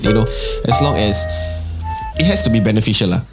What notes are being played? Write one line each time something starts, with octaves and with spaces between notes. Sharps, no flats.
D#1 G#4 B4 C#5
A4
E2 D#5 F5 G5 D6
A5
D#2 D#5